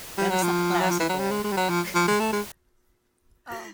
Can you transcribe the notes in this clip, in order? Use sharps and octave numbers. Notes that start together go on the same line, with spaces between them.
G3
F#3
F3
F#3
F3
E3
F#3
G3
G#3
G#3
G3
F#3
F3
F3
G#3
A3
G#3